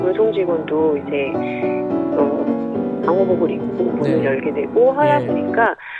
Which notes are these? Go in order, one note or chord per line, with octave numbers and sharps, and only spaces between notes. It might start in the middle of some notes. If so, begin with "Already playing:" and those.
Already playing: E2 C#3 E4 G4
E3
G1
F#2
G1
E4
B2 D4 F#4
F#3 D4 F#4
E2 C#4 E4
D4
F#1 A#3 C#4
D4
E3 A#3 C#4
D2 G3 B3
C#3 G3
A#3
D2 A#3
G3
B2 A#3
G3
A#3
F#1 G3 B3
E2
F#1
E3
G1
G2 B3 D4
F#4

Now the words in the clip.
운송 직원도 이제 어 방호복을 입고 문을 네. 열게 되고 하다 네. 보니까